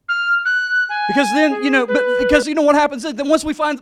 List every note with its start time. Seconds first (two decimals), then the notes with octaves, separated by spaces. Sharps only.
0.09 F6
0.45 F#6
0.89 G#5
1.50 G#4
1.88 B4